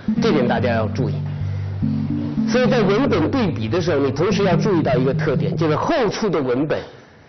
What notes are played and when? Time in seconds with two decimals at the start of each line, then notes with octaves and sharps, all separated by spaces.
0.08 A3
0.16 D3 G3 A#3
0.57 G2
0.99 D3
1.41 G2
1.82 D3 A3 C4
2.10 A#3 D4
2.24 D3
2.37 A3 C4
2.64 D3
3.07 G2
3.48 A2
3.89 A2
4.30 A2 F3 A3
4.42 F3
4.51 D#3 G3
4.71 A2 D#3 G3
4.88 D#3
4.93 D3 F3
5.13 A2 D#3
5.34 D3 F3
5.55 A2 D#3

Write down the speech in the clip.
这点大家要注意。所以在文本对比的时候，你同时要注意到一个特点，就是后处的文本